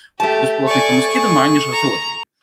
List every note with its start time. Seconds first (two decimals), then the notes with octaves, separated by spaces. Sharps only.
0.20 A3 G4 A5
0.67 D5 G#5 C#6
1.10 G#4
1.73 A#5